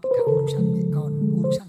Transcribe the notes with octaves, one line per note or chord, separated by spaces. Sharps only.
C5
B4
A#4
C#3 A4
F3 G#3
D3
F3 G#3
C5